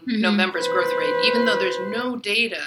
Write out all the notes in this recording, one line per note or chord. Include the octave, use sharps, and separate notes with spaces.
B4 C5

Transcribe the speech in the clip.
Mhm. November's growth rate, even though there's no data